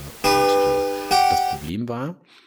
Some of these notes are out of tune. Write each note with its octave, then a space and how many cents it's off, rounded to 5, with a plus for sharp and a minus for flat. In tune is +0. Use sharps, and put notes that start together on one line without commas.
D#4 -45 G4 +35 B4 +0
G4 -5 F#5 +0